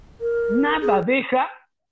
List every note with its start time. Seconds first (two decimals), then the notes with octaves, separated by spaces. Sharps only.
0.21 A#4
0.81 G#4